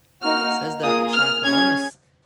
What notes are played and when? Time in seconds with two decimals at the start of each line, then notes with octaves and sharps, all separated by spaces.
0.21 A#3 D#4 F#4 F6
0.83 A#3 F4 G#4 D#6
1.14 F6
1.44 C#4 G#4 G#6